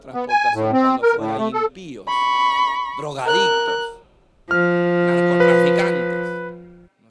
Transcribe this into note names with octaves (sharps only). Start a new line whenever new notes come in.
B3
G#5
A2
C4
A#4
A2
A3
A4
B5 C#6
A#4 F#6
F3 F6
B4